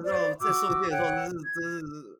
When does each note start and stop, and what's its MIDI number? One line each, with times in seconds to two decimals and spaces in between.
0.04 0.30 72
0.04 0.30 74
0.40 0.88 66
0.40 0.88 86
0.40 0.88 88
0.90 1.23 73
0.90 1.23 78
0.90 1.23 79
0.90 1.23 90
1.43 1.77 92